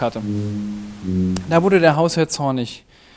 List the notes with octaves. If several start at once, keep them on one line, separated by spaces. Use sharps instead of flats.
G#2
F#2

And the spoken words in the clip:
hatte. Da wurde der Hausherr zornig